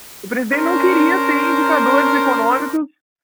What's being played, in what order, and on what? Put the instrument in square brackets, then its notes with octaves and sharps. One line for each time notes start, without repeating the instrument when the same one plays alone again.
[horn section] C#4 D4 A#4 C5